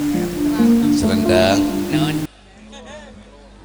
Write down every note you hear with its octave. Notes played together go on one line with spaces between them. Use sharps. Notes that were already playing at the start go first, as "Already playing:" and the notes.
Already playing: D3
F3
D4
A#3
D3
A3
F4
D4
G2
D#3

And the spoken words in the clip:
selendang non